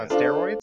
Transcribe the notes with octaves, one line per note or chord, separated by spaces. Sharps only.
D4 F4 A4 C5 F5